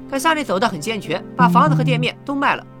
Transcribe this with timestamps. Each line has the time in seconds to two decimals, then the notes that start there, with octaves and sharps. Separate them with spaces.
1.40 F3
1.66 D#3